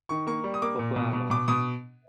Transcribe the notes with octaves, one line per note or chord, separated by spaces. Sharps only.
D#3 C#6
A#3 C#6
G3
D#6
A#3 D6
A#2
B2
B2
B2 D6
B2 D#6